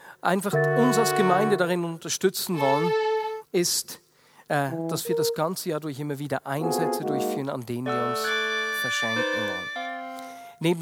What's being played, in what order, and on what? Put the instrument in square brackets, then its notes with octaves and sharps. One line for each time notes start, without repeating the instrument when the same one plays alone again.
[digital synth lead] D3 [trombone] F#4 [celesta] A#4 E5 A6
[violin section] A4
[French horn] E3
A#4
[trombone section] B3 C4 F4 F#4 G#4 A4
G#3 A#3 D#4 F#4
[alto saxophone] A3 [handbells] D5 F#5 E6
[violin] D5 D6 [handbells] F#6 G#6 [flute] A6
[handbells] D#4 B4 [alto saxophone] C5
[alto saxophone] C4 [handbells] F5